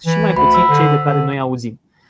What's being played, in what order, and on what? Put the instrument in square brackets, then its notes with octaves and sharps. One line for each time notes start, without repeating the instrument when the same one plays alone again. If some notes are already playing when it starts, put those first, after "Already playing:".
[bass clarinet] E3
[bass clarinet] D2 [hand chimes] F#5 B5
[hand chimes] C5 E6 B6
[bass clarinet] D3
D3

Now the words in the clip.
și mai puțini cei de care noi auzim.